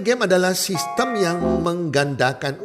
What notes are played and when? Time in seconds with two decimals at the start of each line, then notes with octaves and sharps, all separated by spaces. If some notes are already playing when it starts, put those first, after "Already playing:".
0.75 F5 G#5 C#6
0.98 F5 D6 A#6
1.41 D2 C4 G4